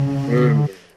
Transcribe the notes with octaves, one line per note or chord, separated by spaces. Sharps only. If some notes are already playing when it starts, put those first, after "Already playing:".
Already playing: C#3
D3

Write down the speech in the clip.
うん。